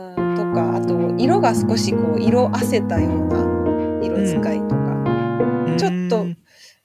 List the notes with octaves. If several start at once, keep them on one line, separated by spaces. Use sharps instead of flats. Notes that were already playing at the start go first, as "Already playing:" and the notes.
F3 F4
A#2
F3
A#2
G#2
A#3
G#2
B3
F2 D#4
A#3 F4
A#3 D#4
A#3
G#3
C#3
A#2 F4
B3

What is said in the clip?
ん、とか、あと、色が少しこう、色あせたような色使いとか、うちょっと